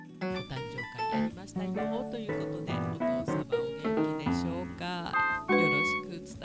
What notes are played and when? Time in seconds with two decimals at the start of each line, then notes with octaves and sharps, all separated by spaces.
0.21 F#3
0.36 D6
0.57 A#4
0.78 B5
0.99 A4
1.13 D2
1.56 F#3
1.74 A3 A4 D5 F#5
2.29 D#3 C#4 A4 B4
2.67 G2 A#2 E3 G3 B3
3.00 B3 E4 E5
3.28 D3 D#3 F#3 C#4 C5
3.52 A#4
3.85 A3
3.97 D#3
4.26 F2
5.14 C5 A5 D#6
5.49 G#3 D4 F#4 B4 C#6